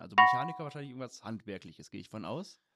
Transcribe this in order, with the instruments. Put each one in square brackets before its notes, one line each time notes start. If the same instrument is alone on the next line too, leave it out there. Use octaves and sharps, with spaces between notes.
[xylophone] F#5 B5 C#6 A#6 F7